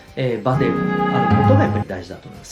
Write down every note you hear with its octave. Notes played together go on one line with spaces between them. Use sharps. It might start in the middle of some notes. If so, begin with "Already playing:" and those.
D#3 F#3 B3 G#4
G#2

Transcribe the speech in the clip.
えー、場であることがやっぱり大事だと思います。